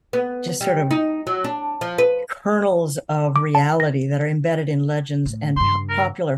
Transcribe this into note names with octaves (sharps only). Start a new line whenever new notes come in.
B3
G3
D#4
F#3
D4
F3
B4
D6
A5
A#6
A2
G2 C#3 C6
A#4